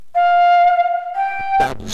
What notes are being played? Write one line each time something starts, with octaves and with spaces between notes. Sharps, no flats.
F5
G5